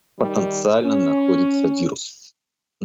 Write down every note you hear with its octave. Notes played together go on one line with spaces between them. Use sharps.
D#3 G3
C#4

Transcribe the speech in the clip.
потенциально находится вирус.